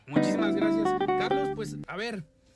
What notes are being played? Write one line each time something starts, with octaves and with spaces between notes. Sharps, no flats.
D2 D3 G3 B3 D#4
E4
E4
F#4
G4
F#4
G4